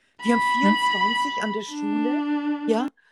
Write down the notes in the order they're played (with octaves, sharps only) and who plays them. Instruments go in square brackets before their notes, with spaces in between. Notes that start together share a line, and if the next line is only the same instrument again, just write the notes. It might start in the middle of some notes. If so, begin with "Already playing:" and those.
[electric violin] B5
D4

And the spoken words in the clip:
Wir haben 24 hm? an der Schule, ja,